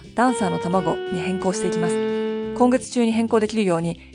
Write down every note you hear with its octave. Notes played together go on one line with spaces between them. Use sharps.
A#4
F#4
A3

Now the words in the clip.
ダンサーの卵に変更していきます。今月中に変更できるように